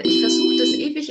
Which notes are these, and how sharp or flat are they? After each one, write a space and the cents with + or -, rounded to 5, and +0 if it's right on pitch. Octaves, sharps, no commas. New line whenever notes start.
C4 -45 E4 +0 G4 -40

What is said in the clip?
ich versuche das ewig